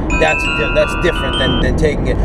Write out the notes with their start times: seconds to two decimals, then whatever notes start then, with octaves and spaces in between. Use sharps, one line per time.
0.10 B5 E6 G6 D#7
0.28 E7
0.45 C#6 F6 F7
0.81 A#5 D6 F#6
1.16 B5 D#6 F#6 F#7
1.33 G7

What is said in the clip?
that's di- that's different than, than taking it.